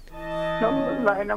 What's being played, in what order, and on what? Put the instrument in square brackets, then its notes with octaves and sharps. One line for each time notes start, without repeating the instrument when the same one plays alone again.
[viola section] E3 D#5 A5
[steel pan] C#4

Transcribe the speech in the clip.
No lähinnä